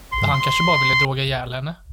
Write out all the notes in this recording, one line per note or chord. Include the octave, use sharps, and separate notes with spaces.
C6
C6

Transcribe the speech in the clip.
Mm. Han kanske bara ville droga ihjäl henne.